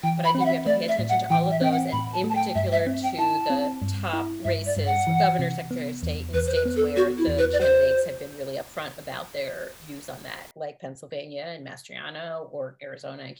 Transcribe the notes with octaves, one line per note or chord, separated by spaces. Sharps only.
E3 G5
B5
C4
F#5
E5
A3 D5
E5
A2
F#5
E3 G5
E5
C4 G5
F#5
A2 B5
A5
A3
A5
G5
G2 E5
E5
C4
G5
E4 A5
C4
G2
E4
G2 E5
D5
G2
F#5
E3
C3
B3
E2
E2 B4
C5
B4
B3
A4
B3 F#4
E4
E2
B4
D5
F#4 C5